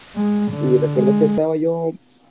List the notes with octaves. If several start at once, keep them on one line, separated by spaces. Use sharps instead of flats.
G#3
D3
G#3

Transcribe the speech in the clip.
y recuerdo que estaba yo